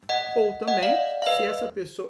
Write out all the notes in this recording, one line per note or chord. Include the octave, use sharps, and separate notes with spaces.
D#5 F#5
D#5 F#5
D5 F5
F5
B4 D#5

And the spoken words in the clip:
Ou também, se essa pessoa.